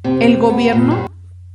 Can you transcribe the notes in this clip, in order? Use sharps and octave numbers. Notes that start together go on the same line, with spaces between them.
C3
B3
A#2
G2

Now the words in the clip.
el gobierno,